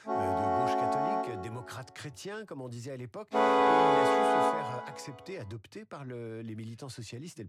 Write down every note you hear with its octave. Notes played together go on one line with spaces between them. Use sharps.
A3 C#4 F#4
A3 C#4 G#4 B4 F#5